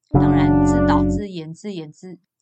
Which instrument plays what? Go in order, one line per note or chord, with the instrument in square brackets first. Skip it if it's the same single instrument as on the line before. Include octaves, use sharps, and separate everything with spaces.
[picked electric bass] F#1 C#3 F#3 [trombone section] D4